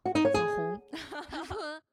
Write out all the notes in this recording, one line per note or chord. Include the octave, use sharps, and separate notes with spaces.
F#4
D#4
C#5
G#4